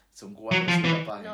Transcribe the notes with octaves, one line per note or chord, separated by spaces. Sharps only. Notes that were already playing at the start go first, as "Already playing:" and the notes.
F#3
F3
E3